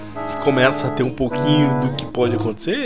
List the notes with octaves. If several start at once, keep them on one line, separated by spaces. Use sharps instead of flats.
D4 G#4 E5
D3
C#3 B3 D4 E4 B4
F2 A#2
G#2 F3 B3 E4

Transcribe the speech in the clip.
começa a ter um pouquinho do que pode acontecer.